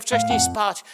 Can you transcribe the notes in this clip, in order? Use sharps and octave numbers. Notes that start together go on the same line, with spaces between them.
A2 F5
F2 F#5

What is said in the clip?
wcześniej spać,